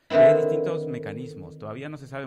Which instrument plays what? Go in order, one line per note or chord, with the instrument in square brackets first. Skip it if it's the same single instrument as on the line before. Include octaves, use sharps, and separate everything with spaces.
[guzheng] D3 D#3 B3 C4 E4